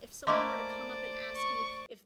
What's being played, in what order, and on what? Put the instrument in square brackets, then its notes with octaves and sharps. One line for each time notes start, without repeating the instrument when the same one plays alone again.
[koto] A3 A#3 E4 [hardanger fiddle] C5 D5 [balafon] D#5 C6 D6
[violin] C#6